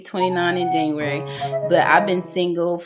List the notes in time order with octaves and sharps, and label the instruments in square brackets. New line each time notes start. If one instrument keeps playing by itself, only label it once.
[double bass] C3 [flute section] A#5
[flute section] A5
G#5
G5
F#5
[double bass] C#3
[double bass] C#3 [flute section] F5
[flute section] E5
D#5
D5
[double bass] E3 [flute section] D#5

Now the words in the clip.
29 in January. But I've been single